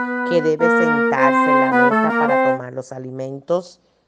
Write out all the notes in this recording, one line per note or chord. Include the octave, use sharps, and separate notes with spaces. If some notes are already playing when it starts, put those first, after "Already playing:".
Already playing: B3 B4
A#3 A#4
C4 C5
B3 B4
A3 A4
A#3 A#4
C4 C5